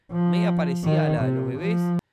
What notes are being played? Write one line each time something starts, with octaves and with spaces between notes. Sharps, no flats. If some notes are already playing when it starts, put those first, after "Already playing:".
F3
D#3
C3
F3